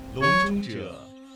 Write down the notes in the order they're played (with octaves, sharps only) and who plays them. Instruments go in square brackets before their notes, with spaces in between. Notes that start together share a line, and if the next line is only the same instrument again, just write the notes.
[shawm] C#5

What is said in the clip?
隆中者，